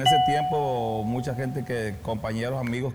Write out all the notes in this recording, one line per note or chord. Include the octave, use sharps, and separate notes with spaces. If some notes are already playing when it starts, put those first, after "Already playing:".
F#5 F#7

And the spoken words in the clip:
ese tiempo, mucha gente que, compañeros, amigos